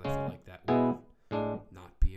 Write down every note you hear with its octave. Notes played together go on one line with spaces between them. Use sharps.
C#3 G#3 C#4
B2 G#3 B3 E4 G#4
A2 G#3 D4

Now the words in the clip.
I feel like that would not be